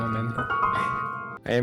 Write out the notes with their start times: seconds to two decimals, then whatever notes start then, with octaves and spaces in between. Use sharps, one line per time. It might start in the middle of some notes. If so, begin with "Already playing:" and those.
Already playing: C#6 D#6 F6 F#6
0.38 D#6 F#6
0.50 C#6 F6
0.62 C6 D#6
0.75 C#6 F6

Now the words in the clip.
momento. Ahí